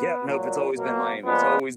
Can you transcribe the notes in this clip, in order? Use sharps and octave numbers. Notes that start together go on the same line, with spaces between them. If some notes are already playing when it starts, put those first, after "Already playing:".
Already playing: B3
A#2 F#3
B2 F#3 A#3
A#2 F3 G#3 B3